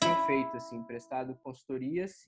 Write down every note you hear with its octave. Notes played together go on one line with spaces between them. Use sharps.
E4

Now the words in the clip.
tenho feito, assim, prestado consultorias